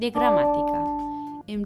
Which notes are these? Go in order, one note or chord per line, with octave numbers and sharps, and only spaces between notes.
D4 D5 A5 D6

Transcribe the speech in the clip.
de Grammatica. In